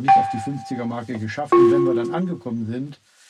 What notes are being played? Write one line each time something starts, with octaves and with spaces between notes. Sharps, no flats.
G5
F4